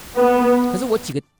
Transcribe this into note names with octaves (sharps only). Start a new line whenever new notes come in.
B3